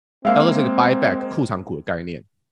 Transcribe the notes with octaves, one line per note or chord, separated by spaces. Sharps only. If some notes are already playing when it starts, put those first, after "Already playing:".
G#3 A#3 C4 E5 F5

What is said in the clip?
当做是一个 buyback 库藏股的概念，